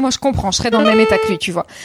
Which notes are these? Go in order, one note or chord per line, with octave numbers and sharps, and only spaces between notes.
A#4
D4
D#5
A4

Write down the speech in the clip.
Moi, je comprends. Je serais dans le même état que lui, tu vois.